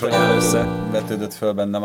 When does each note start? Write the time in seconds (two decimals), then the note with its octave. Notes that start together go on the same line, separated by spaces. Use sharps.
0.11 A#1 A#2 B4 G5 D6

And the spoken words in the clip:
hogy áll hirtelen össze. vetődött- Vetődött föl bennem,